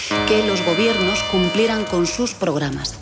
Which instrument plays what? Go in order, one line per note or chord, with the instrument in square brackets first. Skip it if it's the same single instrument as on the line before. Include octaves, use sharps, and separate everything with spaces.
[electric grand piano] G#2 [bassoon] D#4 [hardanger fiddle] D5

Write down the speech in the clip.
que los gobiernos cumplieran con sus programas.